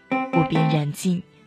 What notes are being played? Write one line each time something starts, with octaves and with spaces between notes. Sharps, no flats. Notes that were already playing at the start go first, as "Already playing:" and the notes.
C4
C4
A3 C4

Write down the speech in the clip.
我便染尽